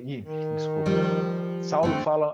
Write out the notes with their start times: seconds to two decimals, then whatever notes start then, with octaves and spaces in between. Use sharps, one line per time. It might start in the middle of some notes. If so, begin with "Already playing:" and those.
0.22 D#3
0.86 F3 G3
1.83 D3 A3 C4